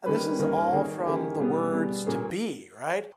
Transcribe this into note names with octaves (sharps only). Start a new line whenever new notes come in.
D#3 G3 A#3 C#4 B4
D#3 G3 A#3 C#4 A#4
A#4
D#3 A#3 C#4 G#4
D#3 A#3 C#4 G4
B2 G3 B3 G#4
B2 G3 B3
A#2 A#3 C#4 G#4